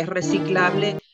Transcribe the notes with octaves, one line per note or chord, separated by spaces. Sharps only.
D#3 D4 E4
D#3
G3 D#4 F4
D#3